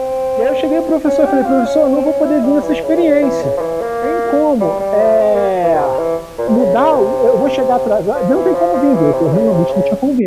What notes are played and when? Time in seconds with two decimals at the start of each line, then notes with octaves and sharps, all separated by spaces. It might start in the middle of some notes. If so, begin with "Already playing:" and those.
Already playing: C4
1.06 C#4
1.26 G4
1.41 G4
1.45 F4
1.65 C#4
1.84 C4
1.96 C4
2.04 C#4
2.23 E4
2.44 G3
2.63 E3
2.83 C#3
2.96 E3
3.03 C#3
3.22 E3
3.42 C#3
3.57 F3
3.61 E3
3.81 A#3
4.60 G3
4.80 G3
5.00 F3
5.20 C4
5.34 A#3
5.63 E3
5.74 A#2
5.78 C3
5.98 E3
6.38 A#2
6.48 C3
6.57 C#3
6.77 C#3
6.92 A#2
6.96 C3
8.15 F3
8.34 E3
8.54 F3
8.74 F3
8.94 E3
9.13 C3
9.26 E3
9.33 C#3
9.52 C3
9.69 C3
9.72 C#3